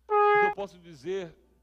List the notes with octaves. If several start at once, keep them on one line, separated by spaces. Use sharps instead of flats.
G#4